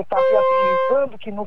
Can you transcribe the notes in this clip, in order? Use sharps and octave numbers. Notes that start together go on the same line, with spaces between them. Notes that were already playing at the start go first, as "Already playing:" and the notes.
C5